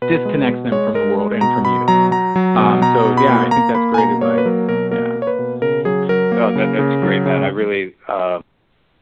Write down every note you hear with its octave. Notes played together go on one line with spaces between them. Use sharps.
B2 B4
G#3
B2
G#3 C#5
G#3 A#4
G#3
B2 A#5
B2 B5
F#3 A#5
F#3 A#5
F#3
B2
B2 A#5
B2
B5
A#3
A#3 A#5
A#3 B5
G#5
B2 A#5
A#3 C#5
B4
F#3 A#4
B2 A#4
A#3 A#4
A#3
C#5
B4
B2
C#3 A#4
F#3 G#4
F#3 A#4
A#3
C#3
C#3
F#3
C#3